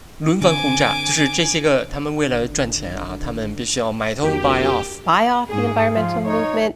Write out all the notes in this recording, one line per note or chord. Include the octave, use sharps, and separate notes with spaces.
D3 C4 G#5 D6
G#1 D3
F2 D3 F#3 A#3 G4
G#2 G#4
F3 F4
D#4 C#5